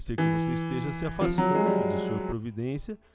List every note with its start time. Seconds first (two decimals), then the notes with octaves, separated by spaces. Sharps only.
0.18 E3
1.21 F3
1.38 F#3
1.55 G#3
1.66 G3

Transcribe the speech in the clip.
ser que você esteja se afastando de sua providência